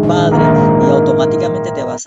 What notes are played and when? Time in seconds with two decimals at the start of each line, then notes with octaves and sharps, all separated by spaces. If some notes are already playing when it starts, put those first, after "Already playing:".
Already playing: A#1 G#2 D#3 G#3 G#4
0.31 A#1 G#2 D#3 A#3 A#4